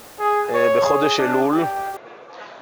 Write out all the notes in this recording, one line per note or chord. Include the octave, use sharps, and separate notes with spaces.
G#4
C#5
G#4
D4
G4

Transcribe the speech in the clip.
אה, בחודש אלול.